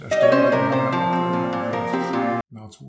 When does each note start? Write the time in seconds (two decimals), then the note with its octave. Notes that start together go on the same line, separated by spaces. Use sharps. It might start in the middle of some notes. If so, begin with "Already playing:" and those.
0.11 G3 D#5
0.22 C#5
0.32 C#4 C5
0.52 C3 A#4
0.72 C3 C5
0.92 F3
1.13 C4
1.33 A#2
1.53 A#2
1.73 F3 A#4
1.93 C4 G4
2.13 A#2 F4